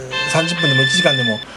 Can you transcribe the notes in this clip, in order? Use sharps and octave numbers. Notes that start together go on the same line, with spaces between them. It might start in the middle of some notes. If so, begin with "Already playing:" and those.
C5 A5
A6